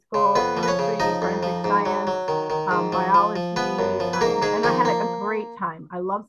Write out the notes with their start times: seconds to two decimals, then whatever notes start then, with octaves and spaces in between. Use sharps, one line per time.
0.14 C#3
0.35 F2 B3 B4
0.57 F3
0.63 B4
0.68 C#4 C#5
0.79 C#3
1.00 F3 D#4 D#5
1.22 F2
1.43 F3
1.64 G#2
1.85 F#3
2.07 F#3
2.28 D#3
2.50 D#3
2.71 G#2
2.92 F3
3.14 F3
3.36 F3
3.56 F3 B3 B4
3.79 F#2
4.00 F3
4.13 B4
4.21 G#2 A#3 A#4
4.42 G#2 G#3 G#4
4.63 D#3 F3 D#4
4.85 A#3